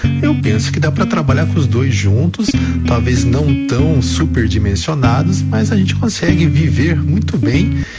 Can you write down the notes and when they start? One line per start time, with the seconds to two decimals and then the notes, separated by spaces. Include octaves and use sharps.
0.03 F#2 C#3 A#3
0.25 B3
0.45 A#3
0.98 A#3
1.28 G2 D3 B3
2.48 C#4
2.53 E2 B2 C4
2.85 B3
3.17 C#4
3.48 C#4
3.78 E2 B2 C4
5.03 G2 D3 C4
6.28 F2 D3 D4
7.43 D4
7.53 E2 C#3 C#4